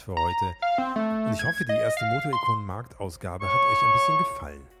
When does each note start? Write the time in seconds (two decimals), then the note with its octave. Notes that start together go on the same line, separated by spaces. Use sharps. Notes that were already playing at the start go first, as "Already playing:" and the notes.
0.17 A#5
0.62 F5
0.78 C4
0.96 A3
1.39 G#6
1.69 D#5
1.97 F5
2.33 C6
3.42 A2 C#5 C#6